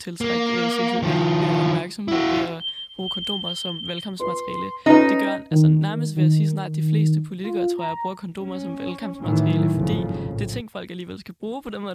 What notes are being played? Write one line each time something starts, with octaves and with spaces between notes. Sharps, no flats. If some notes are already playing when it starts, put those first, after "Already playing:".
A#3
D#3 F3
E4 F#4
G7
B4 C6
C#4 D#4 B4 D#5
D#3
D#3
F4
A#5
C#4
A2 D#3 E3 F#3
F#1 F2 G#2 C#3 F3
A#1 A2